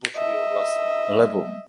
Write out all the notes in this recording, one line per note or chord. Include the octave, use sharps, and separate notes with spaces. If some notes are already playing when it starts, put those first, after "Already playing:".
D#5 E5